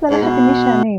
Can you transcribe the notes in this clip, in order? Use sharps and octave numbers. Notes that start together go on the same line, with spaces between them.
G#2
B2